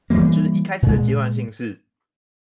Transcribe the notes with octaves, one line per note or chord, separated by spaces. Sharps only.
E3 F#3 G3 A#3
A#2 G#3